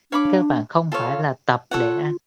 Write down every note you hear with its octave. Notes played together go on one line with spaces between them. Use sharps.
D4 C#5 F5 B5 D6
F4 A4 C#5 F5
F4 A4 C#5 F#5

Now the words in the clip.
các bạn không phải là tập để ăn.